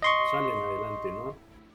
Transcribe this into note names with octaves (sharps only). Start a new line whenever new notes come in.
D#5 C6 C#6